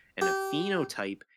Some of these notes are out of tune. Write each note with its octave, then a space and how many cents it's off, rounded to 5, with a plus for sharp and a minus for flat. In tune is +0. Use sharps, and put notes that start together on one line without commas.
G4 -20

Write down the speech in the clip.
And a phenotype